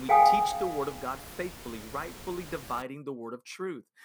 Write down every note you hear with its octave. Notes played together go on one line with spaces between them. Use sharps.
G#4 F5 G5 G#5 D#6